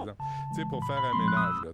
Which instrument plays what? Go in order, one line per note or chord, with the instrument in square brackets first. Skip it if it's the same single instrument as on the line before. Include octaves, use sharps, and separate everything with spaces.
[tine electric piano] C#3 A5
E3 G#3
A#2 B5
B5
F3 G#3 C4 C6
F#6
D#6
B2 E6